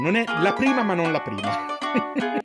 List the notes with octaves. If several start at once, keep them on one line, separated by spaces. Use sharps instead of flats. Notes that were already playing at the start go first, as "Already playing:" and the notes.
Already playing: B5
A#3 F4 G#4 D6
D#6
D6
B5
D4 F#4 G#5
D4 F#4
D#5
D4 F#4 F5
D5
D4 F#4 D5
B3 F4 G#4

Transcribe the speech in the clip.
Non è la prima, ma non la prima.